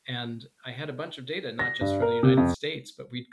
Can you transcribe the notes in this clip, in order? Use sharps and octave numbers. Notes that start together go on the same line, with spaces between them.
A#6
G2
A#4
C3
F2